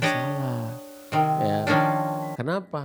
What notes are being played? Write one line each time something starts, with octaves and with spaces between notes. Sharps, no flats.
D4 G4 C#5 D#5
C3 D#3
D#3 F3 A#3 C#4 D4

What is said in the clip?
salah. Ya, Kenapa?